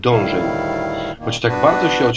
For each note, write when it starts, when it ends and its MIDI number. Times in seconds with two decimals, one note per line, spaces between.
0.11 1.12 38
0.11 1.12 45
0.11 1.12 51
0.11 1.12 55
0.11 1.12 64
0.11 1.12 77
1.19 1.37 46
1.19 1.37 51
1.19 1.37 58
1.48 2.10 59
1.48 2.10 62
1.48 2.10 66
1.48 2.10 71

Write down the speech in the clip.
dążeń. Choć tak bardzo się od